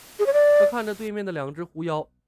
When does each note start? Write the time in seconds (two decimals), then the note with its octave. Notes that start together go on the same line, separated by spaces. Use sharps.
0.19 G#4
0.26 C#5
0.33 D5